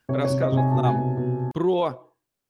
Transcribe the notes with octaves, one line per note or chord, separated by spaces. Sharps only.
C3 C#5
C#5
C3
D#5
C3
G#5
B2 A5
G#5
B2
B2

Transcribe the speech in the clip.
расскажет нам про